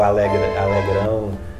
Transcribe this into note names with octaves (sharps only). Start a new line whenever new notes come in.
B3 A4 D5 E5 A5 C6
C5 E5 G#5 B5 C7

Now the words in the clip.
alegre, alegrão